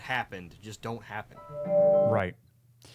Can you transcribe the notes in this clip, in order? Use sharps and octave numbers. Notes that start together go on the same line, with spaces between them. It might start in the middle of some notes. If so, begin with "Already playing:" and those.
E5 B5
D3
F3 G3 D4 F4 D5 C7
E1
E4 C6 F6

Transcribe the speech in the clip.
happened just don't happen. Right.